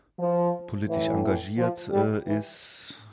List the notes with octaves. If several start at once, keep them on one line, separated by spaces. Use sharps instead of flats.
F3
A2 E3
E3
F3
G3
E3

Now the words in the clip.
politisch engagiert äh, ist.